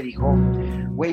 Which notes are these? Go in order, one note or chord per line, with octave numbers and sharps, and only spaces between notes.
C#2 B2 F#3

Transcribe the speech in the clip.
dijo, güey,